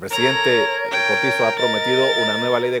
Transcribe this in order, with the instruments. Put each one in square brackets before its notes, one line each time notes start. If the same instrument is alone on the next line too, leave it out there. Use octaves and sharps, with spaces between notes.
[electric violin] A4 A#5 [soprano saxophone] A#4 [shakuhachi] C#5
[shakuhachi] C#5 [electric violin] G5
[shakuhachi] D#5 [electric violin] A6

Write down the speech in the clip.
presidente eh, Cortizo ha prometido una nueva ley de